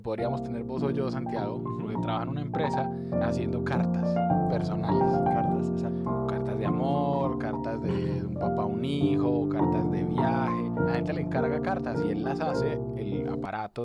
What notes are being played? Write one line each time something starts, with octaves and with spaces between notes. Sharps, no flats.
C2 C3 A#3 F5
A#1 A#2 F3 A#3
G5
A#1 A#2 G3 A#3 A#5
C6
A#1 A#2 F3 A#5
F2 C3 A#3 G5
A#5
G5
F1 F2 C3 G3 A#3 D5
F2 F3 A#3
D5
F5
G1 F2 D3 G5
G1 F2 C3 G3 A#3 A#5
G5
F5
G5
F2 C3 A#3
C2 C3 G3 A#3 C6
F2 D3 F3 A#3 C6
C6
A#5
D2 C3 A#3 C6
A#5
F1 F2 C3 G3
D5
F2 C3 G3 A#3 F5
G1 G2 D3 G3
F1 F2 D3 F3 A#3 A#5
A#1 A#2 F3 A#3 A#5
C6
G1 F2 F3 A#4
D2 C3 A#3 A#4
D2 D3 F3 A#3 A#4
G4
C5
C2 A#2 G3 A#3 A#4
D2 C3 A#3 A#4